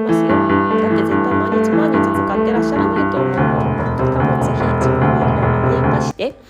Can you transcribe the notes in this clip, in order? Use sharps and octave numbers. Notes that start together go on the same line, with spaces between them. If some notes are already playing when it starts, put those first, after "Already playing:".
Already playing: A3
E3
G2
G2
A3
E3
G2
G2
A3
E3
G2
G2
A3
E3
G2
G2
C3
D2
E1
E1
C3
D2
E1
E1
C3
D2
E1
E1
C3
D2